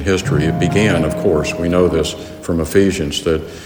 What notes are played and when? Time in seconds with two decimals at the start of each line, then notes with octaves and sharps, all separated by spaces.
0.23 A2 C#3 E3 F3 G#3
0.69 D#4 G#5 A#5 C6 F6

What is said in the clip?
history. It began, of course, we know this from Ephesians, that